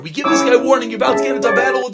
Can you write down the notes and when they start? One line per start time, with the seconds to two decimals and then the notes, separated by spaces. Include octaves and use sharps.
0.24 C#4 E4 C#5 D6 E6
0.60 E4
1.05 C#4 G#4 E5 A5
1.43 C#5 D5
1.56 G4